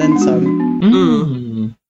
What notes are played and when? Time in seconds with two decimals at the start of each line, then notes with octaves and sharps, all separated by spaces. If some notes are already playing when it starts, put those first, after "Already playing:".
0.01 B3 D4
0.12 D#4
0.16 G#3
0.21 F#4
0.31 F3
0.46 D4
0.60 B3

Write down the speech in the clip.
then some. Mm.